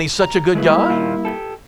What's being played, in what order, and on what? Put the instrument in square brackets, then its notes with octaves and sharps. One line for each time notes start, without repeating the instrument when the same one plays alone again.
[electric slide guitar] A#5
[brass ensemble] G3 A#3 E4 [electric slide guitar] G#3 G#4 B4
[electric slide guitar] A#2 D#3 F4
G4 A4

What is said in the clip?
he's such a good guy?